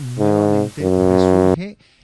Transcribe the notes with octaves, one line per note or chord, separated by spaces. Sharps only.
G#2
F#2